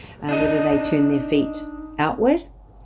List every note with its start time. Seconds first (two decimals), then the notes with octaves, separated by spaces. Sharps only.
0.29 D4 D#4 D#5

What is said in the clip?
uh, whether they turn their feet outward